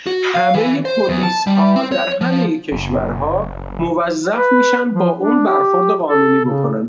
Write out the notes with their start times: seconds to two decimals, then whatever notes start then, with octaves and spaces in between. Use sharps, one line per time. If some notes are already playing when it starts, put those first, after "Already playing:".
0.07 F#4
0.35 F5
0.55 E3
0.85 C5
1.09 E2
1.23 A5
1.47 G3
1.76 C4
1.92 C#5
2.21 F3
2.72 F#1
4.34 B4
4.93 F3
5.18 D4
5.46 G4
6.07 A4
6.45 C#3